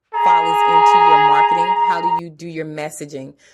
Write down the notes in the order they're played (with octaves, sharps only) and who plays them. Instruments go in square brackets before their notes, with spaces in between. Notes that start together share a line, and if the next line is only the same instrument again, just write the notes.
[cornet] G#4 [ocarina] A#5